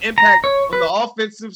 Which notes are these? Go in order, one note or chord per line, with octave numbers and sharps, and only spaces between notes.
A#5
C#5
B4